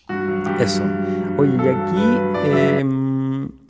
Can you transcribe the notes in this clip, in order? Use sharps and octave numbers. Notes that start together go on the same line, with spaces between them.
G2 F#4
F#3
G2 G4
F#3
G2
F#3
G2
F#3
G2 A4
F#3
G2 B4
F#3
G2 D5
F#3 E5